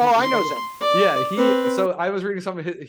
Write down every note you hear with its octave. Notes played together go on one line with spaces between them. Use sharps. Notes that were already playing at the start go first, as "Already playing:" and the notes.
C6
D5
C4 B4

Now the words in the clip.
oh, I know Zen. Yeah, he. So I was reading some of his.